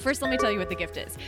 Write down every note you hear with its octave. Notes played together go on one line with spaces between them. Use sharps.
E5
C5
G#4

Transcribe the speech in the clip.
first, let me tell you what the gift is.